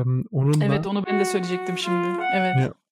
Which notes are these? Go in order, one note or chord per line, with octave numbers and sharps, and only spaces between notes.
F#4
F#4
F4
F#5